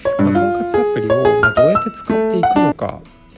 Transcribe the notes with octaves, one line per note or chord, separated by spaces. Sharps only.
C#5
G2
F4
G#4
C#5
G#4
F6
D#5
E6
A3
F#5
D4